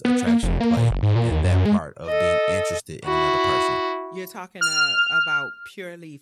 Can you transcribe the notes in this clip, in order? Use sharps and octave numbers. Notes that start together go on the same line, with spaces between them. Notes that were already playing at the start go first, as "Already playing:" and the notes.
B3
A#3
F1
A#3
A#2
F#1
G#2
A#2
D#2
F#2
G#3
A4 D#5
E4 F#4
F6